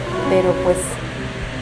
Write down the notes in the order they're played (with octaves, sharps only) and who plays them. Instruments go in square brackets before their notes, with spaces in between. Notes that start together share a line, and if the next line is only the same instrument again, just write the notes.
[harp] F4
F#4
B4
C#4